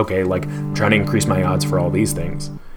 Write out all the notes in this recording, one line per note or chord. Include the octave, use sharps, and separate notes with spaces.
D3 G3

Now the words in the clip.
okay, like I'm trying to increase my odds for all these things,